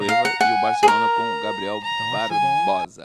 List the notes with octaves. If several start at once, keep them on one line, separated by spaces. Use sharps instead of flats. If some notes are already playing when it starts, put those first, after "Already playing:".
Already playing: A#5
F5
F#5
F#5 G#5
G#4
A#4 A#5
A#5
G#5